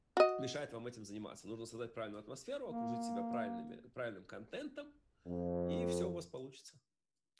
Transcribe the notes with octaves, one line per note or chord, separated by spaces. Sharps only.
F#4 D#5
A#3
F2